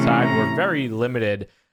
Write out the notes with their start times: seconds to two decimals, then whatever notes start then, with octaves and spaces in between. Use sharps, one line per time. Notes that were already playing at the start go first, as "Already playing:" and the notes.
Already playing: C3 E3 A3 C#4
0.23 A#5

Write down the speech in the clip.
side were very limited,